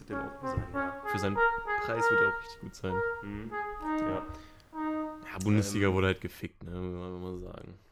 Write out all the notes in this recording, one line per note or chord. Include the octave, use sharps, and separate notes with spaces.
C#4
C4
C#4
G#4
A#4
G#4
A#4
A#4
G#4
D#4
D#4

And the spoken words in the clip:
Wird in Ordnung sein, ja. Für seinen Preis wird er auch richtig gut sein. Mhm. Ja. Ja, Bundesliga Ähm, wurde halt gefickt, ne, muss man mal sagen.